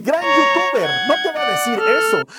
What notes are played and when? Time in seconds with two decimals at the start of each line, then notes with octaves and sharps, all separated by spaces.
0.20 C#5 A#5
0.82 F#5 G#6
1.37 D5 F#5
1.79 A4 F6